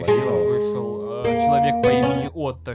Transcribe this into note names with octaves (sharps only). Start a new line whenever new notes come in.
G#3
A#3
B3
C#4